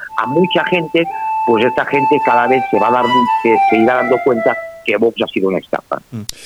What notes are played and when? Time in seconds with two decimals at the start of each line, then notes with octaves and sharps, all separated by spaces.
0.10 A5
1.04 G5
1.11 A5
1.92 A5
2.19 A5
2.46 G5
2.73 A5
3.00 B5
3.26 A5
3.54 G5
3.69 F5
3.81 G5
3.97 E5
4.08 F5
4.35 E5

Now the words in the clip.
a mucha gente, pues esta gente cada vez se va a dar, se irá dando cuenta que Vox ha sido una estafa. Mm.